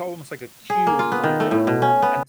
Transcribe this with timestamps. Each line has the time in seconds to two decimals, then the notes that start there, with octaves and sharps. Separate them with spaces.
0.70 G#4
0.87 A#3
0.99 F4
1.12 B3
1.24 D#3
1.40 A3
1.51 A2
1.67 B2
1.82 C#4
2.02 B3